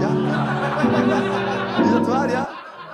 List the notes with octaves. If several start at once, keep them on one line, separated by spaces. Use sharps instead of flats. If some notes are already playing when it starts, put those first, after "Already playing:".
Already playing: D2 C#3 F#3
C2 A#2 G3 B3
G#2 F3 A#3 C#4 E4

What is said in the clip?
Ja. ja. Is dat waar, ja?